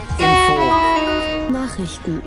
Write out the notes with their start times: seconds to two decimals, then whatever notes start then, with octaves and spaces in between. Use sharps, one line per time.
0.20 F#4
0.58 E4
0.96 D#4